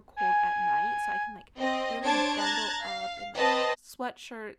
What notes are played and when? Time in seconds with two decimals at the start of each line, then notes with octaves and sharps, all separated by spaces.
0.16 G#5
1.60 C4 D#5
2.04 D4 C5 C#5 A5 G#6 D7
2.40 A5 A#5 F#6 G#6 A6
2.83 F5
3.36 C4 B4 D#5 A5